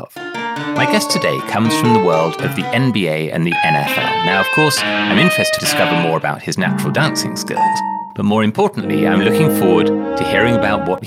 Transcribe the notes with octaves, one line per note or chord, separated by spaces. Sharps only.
F4
A#3
D3
D4
C#5
C#5
A2
D#3
A4
G4
C#3
B3
G#5
C4
A4
C5
G#2
D#5
D3
A2 C#3 G3
D#4 C5 D5
A5 A#5
G#2 D#3 A#3 C4 A#4
D#2 C#4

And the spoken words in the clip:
of. My guest today comes from the world of the NBA and the NFL. Now, of course, I'm interested to discover more about his natural dancing skills, but more importantly, I'm looking forward to hearing about what